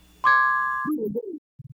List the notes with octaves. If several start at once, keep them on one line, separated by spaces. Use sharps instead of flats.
C6 D6 G#6